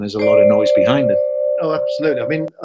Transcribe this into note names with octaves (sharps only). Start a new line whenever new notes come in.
C5 D5